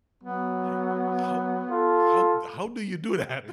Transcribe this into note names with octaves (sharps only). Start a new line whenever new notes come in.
F#3 B3
F4 A4